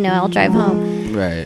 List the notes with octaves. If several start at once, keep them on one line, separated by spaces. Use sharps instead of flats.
F3
F3
F#3
F3 G#3